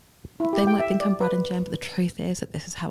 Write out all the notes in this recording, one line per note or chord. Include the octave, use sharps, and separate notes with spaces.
E4
G4
G5
E5
D5
B4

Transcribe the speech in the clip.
They might think I'm Brad and Jen, but the truth is that this is how